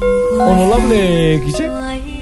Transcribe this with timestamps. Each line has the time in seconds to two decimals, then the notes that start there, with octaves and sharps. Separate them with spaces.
0.02 B4
0.40 F#5
0.77 F#4
1.16 F#4
1.54 D#5